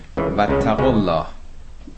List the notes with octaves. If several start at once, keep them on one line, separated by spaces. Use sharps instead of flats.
C#2 C#3 E3
C#2 C#3 G#3 C#4
C#2 C#3 G#3 C#4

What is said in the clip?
و الله.